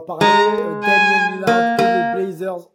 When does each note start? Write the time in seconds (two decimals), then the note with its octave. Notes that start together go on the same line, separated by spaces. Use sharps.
0.21 G#3 A#5
0.84 G#5
1.47 A#3
1.79 A#3